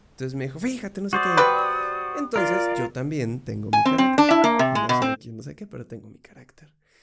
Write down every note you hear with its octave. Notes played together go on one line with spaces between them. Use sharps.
F#4 C5 D5 D#6
G3 G4 B4
F4 A#4 D5
G#5
C4
C4
D4
E4
A#3
C3
G#3
B2
C4